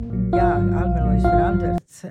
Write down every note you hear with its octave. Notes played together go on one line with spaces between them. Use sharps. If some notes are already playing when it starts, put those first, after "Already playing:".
Already playing: A#1 A#3
A#2 F#3
G#1 F4 F5
G#2 F#3
B1
A#2 F#3
G#1 F4 F5
F#2 F3